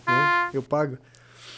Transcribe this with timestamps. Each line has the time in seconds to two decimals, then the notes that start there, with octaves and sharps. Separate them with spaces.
0.07 F4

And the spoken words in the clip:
né? Eu pago.